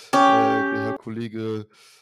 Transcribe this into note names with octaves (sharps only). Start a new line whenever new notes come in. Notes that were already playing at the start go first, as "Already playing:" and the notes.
C#4 G4